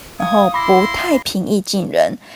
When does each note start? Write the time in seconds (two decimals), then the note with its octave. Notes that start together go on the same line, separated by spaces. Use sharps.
0.20 F5 D#6 G#6
0.54 E4 B5 C6 D6 A#6